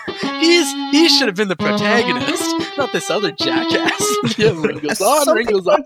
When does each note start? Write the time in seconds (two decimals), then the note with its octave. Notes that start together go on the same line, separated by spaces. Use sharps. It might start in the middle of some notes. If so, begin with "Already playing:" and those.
0.09 G4
0.24 C#4
1.60 G#3
1.80 G#3
2.00 B3
2.21 C#4
2.34 G4
2.40 E4
2.60 G4
2.81 G4
3.41 E4
3.56 E4
3.72 E4
3.86 G4
4.01 G#4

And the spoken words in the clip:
he's he should have been the protagonist, not this other jackass. yeah, ring goes on, ring goes on.